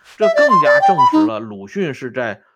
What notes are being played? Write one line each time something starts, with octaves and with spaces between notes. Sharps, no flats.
E5
D5
C6
D5
G5
B5
D#4